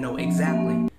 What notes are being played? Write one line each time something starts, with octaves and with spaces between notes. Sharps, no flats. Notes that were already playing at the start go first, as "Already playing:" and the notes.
Already playing: C4 E5
F3
A#3 E5